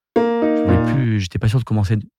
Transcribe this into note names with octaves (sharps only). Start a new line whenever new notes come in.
A#3
D#4
A#2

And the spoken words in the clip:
je voulais plus, j'étais pas sûr de commencer